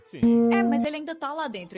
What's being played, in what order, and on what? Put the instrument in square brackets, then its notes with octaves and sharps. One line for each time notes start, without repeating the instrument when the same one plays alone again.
[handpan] A#3